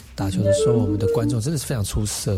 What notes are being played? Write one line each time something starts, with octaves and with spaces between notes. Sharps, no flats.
D4
F#3
D5
A4
B3
D#4
A#4
D4